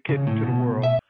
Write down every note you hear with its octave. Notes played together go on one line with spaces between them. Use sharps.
C#3
A2
B2
E5